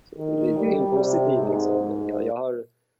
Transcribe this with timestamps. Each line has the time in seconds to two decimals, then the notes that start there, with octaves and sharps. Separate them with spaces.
0.17 D#3
0.57 G3
0.98 C3
1.39 G#2
1.80 G#2